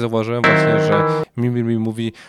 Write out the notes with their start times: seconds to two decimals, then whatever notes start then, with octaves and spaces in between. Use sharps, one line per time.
0.44 D#3 F#3 C4 E4
0.92 E3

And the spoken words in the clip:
zauważyłem właśnie, że Mimir mi mówi,